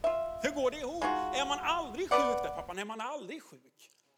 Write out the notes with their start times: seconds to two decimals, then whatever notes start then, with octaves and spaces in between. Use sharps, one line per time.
0.04 F4 E5
1.02 G#3 D#4 F4 F#4
2.11 B3 B4 D5 F#5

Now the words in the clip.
Hur går det ihop? Är man aldrig sjuk där pappa? Nej, man är aldrig sjuk.